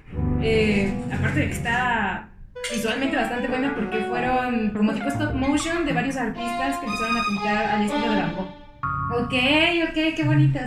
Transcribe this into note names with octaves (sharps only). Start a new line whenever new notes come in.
D2 G2 D3 E3 F#3 B3
A2 E3 A#3 B3
F1 F#2 C#3
D2 F3 G3
B4
D5
A#4
E4
G5
B4
D3
D3
F#3
F#4
E3
B3
G#3
C#4
F5
A2
C2
C7
C#6
E5
E3
F4
D#6
G#4
D4
A1 F2 C#3 C#6 D#6 F6